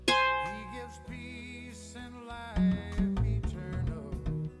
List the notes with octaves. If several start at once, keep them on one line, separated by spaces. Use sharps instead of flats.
C5 G#5
F#3
E2
G3
A1
D2
E1
A3
D2
D#3